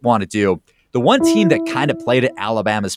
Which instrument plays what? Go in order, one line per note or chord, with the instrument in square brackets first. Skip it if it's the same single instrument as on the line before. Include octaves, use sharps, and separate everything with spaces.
[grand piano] E4